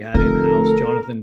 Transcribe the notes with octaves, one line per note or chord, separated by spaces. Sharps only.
F1 D3 A3 A4 A#4